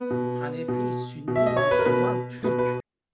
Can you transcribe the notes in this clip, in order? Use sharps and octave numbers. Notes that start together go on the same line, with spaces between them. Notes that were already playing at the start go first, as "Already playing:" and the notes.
Already playing: B3
B2
B2
B2
E5
D#5
C#5
B4
A#4
B2 B4
B2 B4
B4